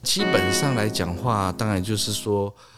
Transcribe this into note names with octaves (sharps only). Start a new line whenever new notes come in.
C#2 C#3 F3 C4 D#4 F#4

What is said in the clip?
基本上来讲话，当然就是说，